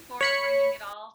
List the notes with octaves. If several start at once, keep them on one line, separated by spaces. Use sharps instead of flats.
C#5 B5 C#7